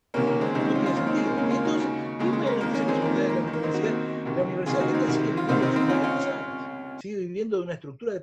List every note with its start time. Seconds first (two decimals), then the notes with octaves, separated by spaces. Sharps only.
0.14 C#2 C3 D#3 A#3 C#4
0.27 A#3
0.41 G#3 C4
0.55 C#2 C3 D#3 C4 D#4
0.65 C4 D#4
0.75 C#4 F4
0.86 C#4 F4
0.96 D#2 C#3 C#4 F4
1.07 C4 D#4
1.17 G#3
1.27 A#3
1.37 D#2 C#3 A#3 C#4
1.51 C#4 F4
1.65 D#4 F#4
1.79 D#2 C#3
2.19 D#2 C#3 G#3
2.33 G#3
2.47 A#3
2.61 F2 D#3 A#3
2.74 A#3 C#4
2.88 G#3 C4
3.02 F2 D#3 A#3
3.16 A#3
3.30 A#3
3.43 D#2 D#3
3.53 A#3
3.63 C4 D#4
3.74 D#4 F#4
3.84 D#2 D#3
4.25 C#2 C3 D#3
4.66 C#2 C3 D#3 F4 G#4
4.80 D#4 F#4
4.94 C4 D#4
5.07 C2 C3 D#3
5.37 F4
5.49 C2 C3 D#3 C4 D#4
5.62 C4 D#4
5.76 C4 D#4
5.89 C#2 C#3 C#4 F4
6.03 C#4 F4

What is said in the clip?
No tiene sentido. Y entonces, y bueno, entonces las unidades de la universidad, la Universidad Argentina sigue viviendo de sus glorias pasadas, sigue viviendo de una estructura de